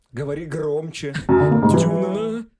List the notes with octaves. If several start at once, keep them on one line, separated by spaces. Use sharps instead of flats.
F#2
D3
A#3
G#2
E3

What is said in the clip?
Говори громче. Дюна.